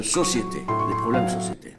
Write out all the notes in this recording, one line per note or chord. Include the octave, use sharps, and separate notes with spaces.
D#6
F#3 C#6
A2 C6
C#6
C6
F#3 F5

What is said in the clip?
société, des problèmes de société.